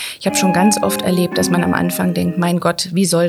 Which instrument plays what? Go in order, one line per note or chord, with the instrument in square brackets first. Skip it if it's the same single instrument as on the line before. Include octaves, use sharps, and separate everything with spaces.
[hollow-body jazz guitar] G#2 D4 D5 [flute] G#5
[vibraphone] G4 F#5 [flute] C5
[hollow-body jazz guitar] F#3 G3 F#4 [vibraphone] C4 [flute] A6
[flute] D#5 [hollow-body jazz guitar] G5
[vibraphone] D#4 A4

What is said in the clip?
Ich habe schon ganz oft erlebt, dass man am Anfang denkt, mein Gott, wie soll